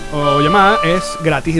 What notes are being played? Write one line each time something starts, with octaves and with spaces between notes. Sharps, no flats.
D5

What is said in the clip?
o llamada es gratis y